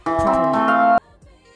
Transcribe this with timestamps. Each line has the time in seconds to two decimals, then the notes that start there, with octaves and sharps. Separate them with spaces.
0.06 E3
0.27 C4
0.53 A3
0.68 F5